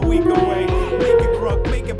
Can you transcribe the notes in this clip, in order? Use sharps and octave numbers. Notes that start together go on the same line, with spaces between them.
E4
F4
F#4
F#4
B4
A#4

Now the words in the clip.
week away. Make it crunk, make it